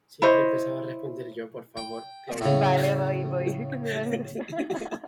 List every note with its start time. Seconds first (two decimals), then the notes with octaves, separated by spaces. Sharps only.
0.22 E4 C5 C#5 D#5
1.77 G5
2.41 A2 C#3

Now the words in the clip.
Siempre empezaba a responder yo, por favor. Claudia. Vale, voy, voy.